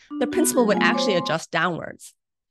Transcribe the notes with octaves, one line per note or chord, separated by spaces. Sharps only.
D4
B3 F#4
F#3 G#4
A3 B3 F4 G#5
C5 C#5 G#5 C6 D6
C6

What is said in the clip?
the principal would actually adjust downwards.